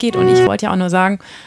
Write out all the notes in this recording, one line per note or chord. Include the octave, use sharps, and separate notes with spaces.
B2 F#4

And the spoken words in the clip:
geht. Und ich wollte ja auch nur sagen,